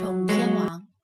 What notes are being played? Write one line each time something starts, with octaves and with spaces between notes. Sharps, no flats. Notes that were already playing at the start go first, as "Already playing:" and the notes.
Already playing: F#3
F#3 G#3